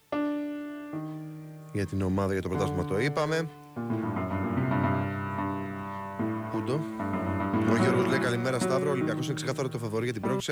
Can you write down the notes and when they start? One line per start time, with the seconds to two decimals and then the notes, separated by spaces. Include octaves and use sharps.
0.12 D4
0.93 D#3
2.55 D3
3.76 A#2
3.90 A2
4.03 G2
4.16 F#2
4.31 G2
4.43 A#2
4.57 C3
4.71 G2
4.84 G2
5.38 G2
6.19 A2
6.99 G2
7.13 F#2
7.26 G2
7.40 G2
7.53 A2
7.67 A#2
7.80 F#3
8.61 F#3
9.01 D#3
10.23 G3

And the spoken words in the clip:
Για την ομάδα, για το πρωτάθλημα το είπαμε. Πούντο. Ο Γιώργος λέει καλημέρα Σταύρο. Ο Ολυμπιακός είναι ξεκάθαρο το φαβορή για την πρόκληση.